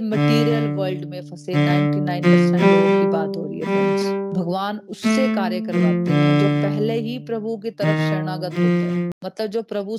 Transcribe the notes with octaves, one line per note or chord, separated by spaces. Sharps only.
D3
D3
F3
G3
G3
A3
F3
D3
D#3
F3